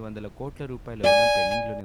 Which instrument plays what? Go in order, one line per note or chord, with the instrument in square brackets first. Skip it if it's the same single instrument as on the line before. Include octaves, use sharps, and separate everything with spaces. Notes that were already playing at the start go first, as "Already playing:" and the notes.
[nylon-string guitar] D5 [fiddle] G#5